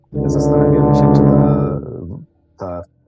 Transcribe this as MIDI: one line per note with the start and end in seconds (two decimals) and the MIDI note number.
0.14 1.84 37
0.14 1.84 50